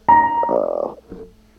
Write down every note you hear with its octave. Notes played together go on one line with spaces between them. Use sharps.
A#5